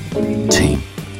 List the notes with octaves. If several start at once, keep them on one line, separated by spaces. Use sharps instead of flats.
A2 G#3 C#4
G#2 F#3 A3 D4